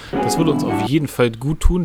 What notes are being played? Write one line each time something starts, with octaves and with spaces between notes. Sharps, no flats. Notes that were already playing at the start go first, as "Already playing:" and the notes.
F#3 G3 B3 C#4 F#4 G#4
E2 G2 D3 E4
G3 D4 E4 F#4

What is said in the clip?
Das würde uns auf jeden Fall gut tun.